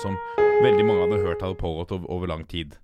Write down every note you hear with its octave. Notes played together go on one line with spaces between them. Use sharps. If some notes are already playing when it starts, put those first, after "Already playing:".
Already playing: A#4
G#4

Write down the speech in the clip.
som veldig mange hadde hørt hadde pågått over, over lang tid.